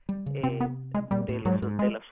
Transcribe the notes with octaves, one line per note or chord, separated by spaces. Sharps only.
G3
C#3
C3 C4
B3
G#3
A#2 G3
A2
G#2 F#3
G#2
G#3